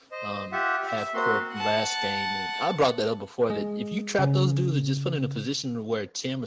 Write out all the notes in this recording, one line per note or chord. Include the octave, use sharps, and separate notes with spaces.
C5 D#5
F4 G4 E5 F#5
E5
A#3 C4 F#4 C6
F#5 A5
G#3
C#3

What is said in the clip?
um, half court last game, and I brought that up before. That if you trap those dudes or just put in a position where Tim or